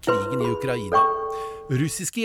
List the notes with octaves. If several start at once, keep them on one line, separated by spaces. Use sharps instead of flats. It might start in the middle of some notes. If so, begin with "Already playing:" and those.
E4 B4 C6
G#4 B5
A4 D5 G5 C#6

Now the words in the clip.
krigen i Ukraina. Russiske